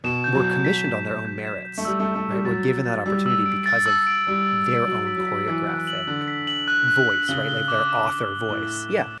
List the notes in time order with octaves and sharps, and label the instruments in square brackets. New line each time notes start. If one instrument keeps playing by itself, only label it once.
[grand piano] B2 [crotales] E7
[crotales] G6
[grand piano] F#3
[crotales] G6
B6
B6
E7
G6
E7
G6
[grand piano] A3
[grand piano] G3 [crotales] E6
[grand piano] A3
[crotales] E6
[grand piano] A3
[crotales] E6
[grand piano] G3
[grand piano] F#3 [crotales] A6
[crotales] E6
A6
[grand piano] G3 [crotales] E6
[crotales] E6
D7
A6
E6
D7
[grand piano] G3 [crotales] D7
[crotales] A6
D7
[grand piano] F#3 [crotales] F#7
[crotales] B6
[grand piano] F#3
[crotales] B6
[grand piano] E3 [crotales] F#6
[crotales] F#6
F#7
[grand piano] D3 [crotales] F#6
[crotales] B6
F#7
F#6
F#6
F#6
[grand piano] C#3 [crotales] G7
[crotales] G7
D6
E7
D6
D6
[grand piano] A2 [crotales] G7
[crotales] G7
E7